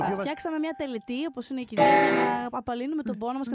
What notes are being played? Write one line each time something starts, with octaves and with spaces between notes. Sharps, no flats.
G5
E3 G3 D5 G#5